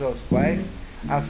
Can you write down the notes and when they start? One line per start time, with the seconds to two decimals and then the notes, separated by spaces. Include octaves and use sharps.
0.31 A1 G2 F3 A#3
1.03 D3 A3 E4